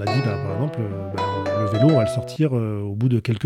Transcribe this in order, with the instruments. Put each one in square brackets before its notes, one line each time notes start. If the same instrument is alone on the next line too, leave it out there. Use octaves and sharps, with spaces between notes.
[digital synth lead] C#3 [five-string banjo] F#4
[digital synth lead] E3
G3
E3
[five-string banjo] B4
[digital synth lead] D3
[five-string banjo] D5
[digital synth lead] B2
[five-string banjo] E5
E5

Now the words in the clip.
a dit bah, par exemple, le vélo on va le sortir au bout de quelques